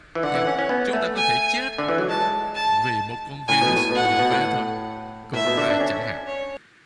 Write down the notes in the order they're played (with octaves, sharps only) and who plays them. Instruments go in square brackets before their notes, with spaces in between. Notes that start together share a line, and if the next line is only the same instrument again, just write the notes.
[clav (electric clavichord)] E3
[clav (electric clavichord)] D3 [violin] F#5
[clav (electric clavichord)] E3
C#4
C#4
B3
A3
[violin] G#5
[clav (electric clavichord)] D3
E3
F#3
[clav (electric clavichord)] G#3 [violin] A5
[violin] A5
[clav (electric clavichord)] A2 [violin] G#5
[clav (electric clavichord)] B2
A2
[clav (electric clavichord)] B2 [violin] F#5
[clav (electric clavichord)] A2
B2
A2
[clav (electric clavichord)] A2 [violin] E5
[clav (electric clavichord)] B2
D3
D4
C#4
[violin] C#5